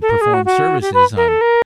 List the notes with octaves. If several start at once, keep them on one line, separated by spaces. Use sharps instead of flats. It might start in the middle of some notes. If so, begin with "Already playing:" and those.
A4
A#4
G#4
F#4
F#4
G4
B4
A#4
A4
A#4